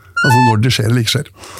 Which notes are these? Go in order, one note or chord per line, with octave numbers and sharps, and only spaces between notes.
F6
F#6
A5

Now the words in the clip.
Altså når det skjer eller ikke skjer.